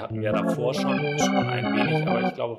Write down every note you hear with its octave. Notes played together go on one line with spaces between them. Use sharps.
A2
F3 A3 C#4
D3
G3 C4
G#5
D3 G5
G3 C4 F#5
B2
G#3 C#4
G#5
D#3 G5
F#3 B3 G5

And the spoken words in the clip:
hatten wir davor schon, schon ein wenig. Aber ich glaube,